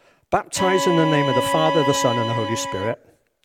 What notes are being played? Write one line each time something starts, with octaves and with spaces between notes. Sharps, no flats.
C#4 B5